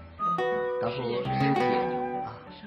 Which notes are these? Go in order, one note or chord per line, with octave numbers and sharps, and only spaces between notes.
D#6
F#4 B4
C2 G5
C#3
B3 F#4